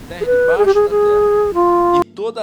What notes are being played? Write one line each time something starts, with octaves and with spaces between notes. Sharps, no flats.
G#4
B4
G#4
G4
G#4
G#4
F4